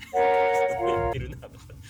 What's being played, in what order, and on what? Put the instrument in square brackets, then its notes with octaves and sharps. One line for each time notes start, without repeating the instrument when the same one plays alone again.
[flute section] A#4 C#5 F#5
F4 A#4 C#5 F5